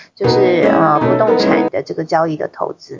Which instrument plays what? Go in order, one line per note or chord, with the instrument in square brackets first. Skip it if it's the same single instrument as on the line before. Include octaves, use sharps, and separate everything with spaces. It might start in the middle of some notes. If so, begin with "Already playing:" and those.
[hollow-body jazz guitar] B2 [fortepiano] B3 D#4
[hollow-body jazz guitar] G#3 C#4 E4
[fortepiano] D#4
[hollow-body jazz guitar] B2 [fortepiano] A3 C#4
[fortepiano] B3 D#4
[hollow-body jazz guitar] G#3 C#4 E4
[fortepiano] B3 D#4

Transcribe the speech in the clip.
就是呃不动产的这个交易的投资。